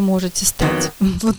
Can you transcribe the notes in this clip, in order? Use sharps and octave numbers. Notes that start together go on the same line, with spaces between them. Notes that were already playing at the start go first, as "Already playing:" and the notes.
F2 D#3 F#3 B3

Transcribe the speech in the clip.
можете стать в